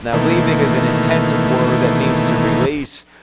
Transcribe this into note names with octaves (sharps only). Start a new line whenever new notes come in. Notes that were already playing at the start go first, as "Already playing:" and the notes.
B2 D#3 E3 A3 A#3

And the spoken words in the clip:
Now, leaving is an intensive word that means to release,